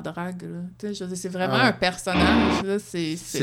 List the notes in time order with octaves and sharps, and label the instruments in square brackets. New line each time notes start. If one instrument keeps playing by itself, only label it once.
[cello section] D#2 [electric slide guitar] A2 F3 F#3 [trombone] D4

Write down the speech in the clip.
drague. Tu sais, c'est vraiment Ah un personnage, c'est...